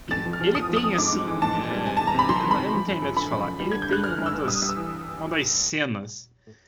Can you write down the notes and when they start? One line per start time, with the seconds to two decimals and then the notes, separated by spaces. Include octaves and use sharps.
0.11 F2 A6
0.26 F3
0.33 F6
0.40 F3
0.55 F2 D#6
0.69 F3
0.76 D#6
0.84 F2
0.98 G#2 D6
1.13 G#2
1.27 E3
1.42 G#2 A5
1.57 G#2
1.71 G3
1.85 C3 G#5
1.97 E2 A5
2.07 A#5
2.14 C3 B5
2.29 F#3 C6
2.44 D#3
2.51 B5
2.58 C3
2.73 F3
2.88 F#2
3.02 F#2
3.17 D3 B5
3.31 F#2
3.46 F#2
3.60 G3
3.72 D3 G#6
3.82 G6
3.89 G2 F#6
4.04 D3 F6
4.18 G2
4.26 E6
4.33 G2
4.47 G3 D#6
4.62 G3
4.69 E6
4.77 E3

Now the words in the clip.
ele tem, assim. É, eu, não, eu, não, tenho medo de falar. Ele tem uma das, uma das cenas.